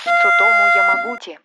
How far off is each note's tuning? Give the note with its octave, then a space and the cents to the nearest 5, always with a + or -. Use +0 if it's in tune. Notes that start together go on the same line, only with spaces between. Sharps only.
F5 -15